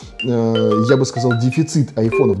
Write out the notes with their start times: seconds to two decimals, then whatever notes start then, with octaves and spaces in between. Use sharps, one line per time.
0.20 F7
0.55 B4
0.71 D6
0.89 F6
1.17 F5
1.31 F6
1.52 D#7
2.12 G4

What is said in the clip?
э, я бы сказал, дефицит айфонов.